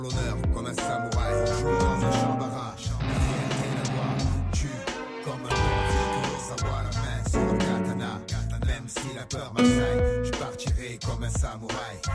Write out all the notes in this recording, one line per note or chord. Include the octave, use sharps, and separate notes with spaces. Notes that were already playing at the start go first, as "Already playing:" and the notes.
C3 F3 E4
F2
A2 F5
F#4 A#4 D5
F#3 G3 C#4 A#4
A#2 D3 G#3 C4 C#5
D2 C3
C2 F#2 G#3 G4 B4 A5
G2 F#3 A3 C#4
B3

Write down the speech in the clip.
l'honneur comme un samouraï. On joue dans un champ barrage, la fierté, la loi, tue comme un bon vieux Kurosawa, la main sur le katana. Même si la peur m'assaille, je partirai comme un samouraï.